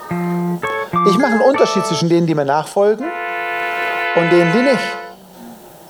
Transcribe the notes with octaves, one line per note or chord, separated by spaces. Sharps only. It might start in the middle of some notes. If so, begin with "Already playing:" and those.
F3
A4 C#5 C#6
F3 D6
G#4
A4 D5 E5
F4 A4 B4